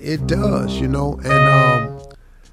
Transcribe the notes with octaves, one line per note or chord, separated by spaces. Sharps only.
C2
C#3 D#5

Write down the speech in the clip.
It does, you know, and um,